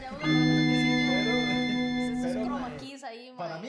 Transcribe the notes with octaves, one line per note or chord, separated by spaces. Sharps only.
D#3 B3 D#4 A6 C7